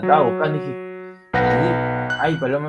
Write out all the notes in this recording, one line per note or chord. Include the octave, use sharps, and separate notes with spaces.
F#3
B1 B4 F#5 A#6
F#6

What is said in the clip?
estaba buscando y dije, ¿qué? ¿Hay Paloma